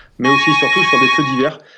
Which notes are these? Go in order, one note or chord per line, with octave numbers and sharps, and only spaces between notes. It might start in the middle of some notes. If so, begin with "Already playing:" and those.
G#5 C#6 A#6